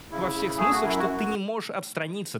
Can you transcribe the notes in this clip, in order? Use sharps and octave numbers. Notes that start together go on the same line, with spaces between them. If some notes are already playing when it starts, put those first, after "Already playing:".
C#3 E4
C#3
A3 G#4
F#4
F#2 E4
F#4
F#2